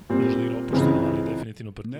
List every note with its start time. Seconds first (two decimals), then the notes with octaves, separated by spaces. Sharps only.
0.09 A#2 G3 C4
0.71 C#2 C#3 E3 G#3 C4